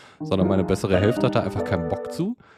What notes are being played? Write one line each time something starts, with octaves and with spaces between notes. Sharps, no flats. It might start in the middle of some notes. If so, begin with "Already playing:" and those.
D#3
E3 F#3 G#3 D4 D#4 F4
A#2 C#4 D#5 F#6 F7
G3 D4 D#4
B3 A4 D5